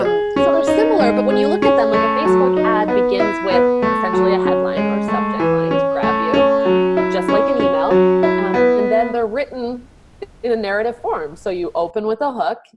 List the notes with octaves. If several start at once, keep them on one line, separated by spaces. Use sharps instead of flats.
G#4
C#4
D#4
G#3
G#4
C#4
A3
F#3
D#4
B3
E4
B3
A3
F#3
C#4
G#3
A3
E3
C#4
A3
C#4
F#3
E4
C#4
C#4
F#3
E4
B3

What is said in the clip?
um, so they're similar, but when you look at them, like a Facebook ad begins with essentially a headline or subject line to grab you, just like an email. Um, and then they're written in a narrative form. So you open with a hook,